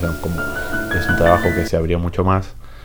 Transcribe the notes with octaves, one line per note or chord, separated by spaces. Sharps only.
D2 F6
D2 F6
F#6
A2 F#6
G#6
A2 F#6
A6
A2 B6